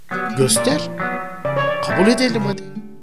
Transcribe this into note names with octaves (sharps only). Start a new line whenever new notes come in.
F#3 B3
A#2 D5
F#3 B3
C#3 D5
C#5
D5
F#3 A3 C4 E4
C#3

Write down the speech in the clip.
göster. Kabul edelim hadi.